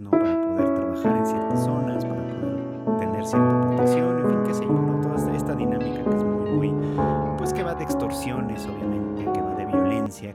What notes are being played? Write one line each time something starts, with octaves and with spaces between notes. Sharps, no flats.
E4
C#4
A3
B2
E4
C#4
A3
B2
B3
G#3
D3
D2
B3
G#3
D3
D2
F#4
C#4
G#3
G#2
F#4
C#4